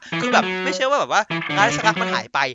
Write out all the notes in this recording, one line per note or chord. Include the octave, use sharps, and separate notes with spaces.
E3
B3
A3
F#3
E3
D3
C#3
D3
E3
F#3